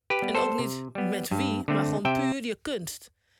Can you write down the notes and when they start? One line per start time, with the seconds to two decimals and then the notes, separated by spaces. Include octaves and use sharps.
0.10 G4 B4
0.22 G3 B3
0.35 A4 C5
0.59 C3
0.95 G3 B3
1.31 G2
1.68 D3 A3 C4
2.05 C3 E5 G5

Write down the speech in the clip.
en ook niet met wie, maar gewoon puur je kunst.